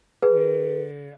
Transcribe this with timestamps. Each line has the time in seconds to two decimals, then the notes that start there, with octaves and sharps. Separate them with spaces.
0.22 G#4 B4